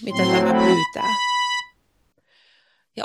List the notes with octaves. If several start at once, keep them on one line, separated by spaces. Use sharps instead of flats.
A2 F#3 C4 C6
B5
B5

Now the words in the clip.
mitä tämä pyytää. Ja